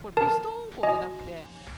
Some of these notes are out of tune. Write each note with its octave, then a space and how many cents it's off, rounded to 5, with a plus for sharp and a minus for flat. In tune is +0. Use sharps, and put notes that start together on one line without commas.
A#4 -10 A5 +0
F#4 +0 D#5 -10 G#5 +15